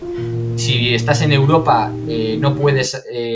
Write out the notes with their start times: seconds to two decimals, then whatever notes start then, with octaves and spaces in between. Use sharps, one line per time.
0.02 F4
0.17 A#2
0.33 A#2
0.48 A#2
0.64 A#2
0.79 A#2
0.94 A#3
1.09 A#2
1.25 D#4
1.40 G4
1.56 G4
1.71 D#4
1.86 G4
2.02 D#3
2.17 A#3
2.33 D#3
2.48 G4
2.63 G3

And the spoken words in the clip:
Si estás en Europa, no puedes